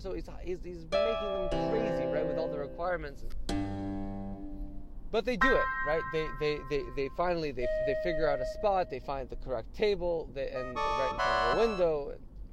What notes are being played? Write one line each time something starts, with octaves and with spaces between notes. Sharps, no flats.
D5 E5 G#5
C3 E3
G2
C6 E6 G6 A#6
D#5
D#5
A4 D5 C#6 D#6
C#5 D5 E5 F#5 B5 C6
E6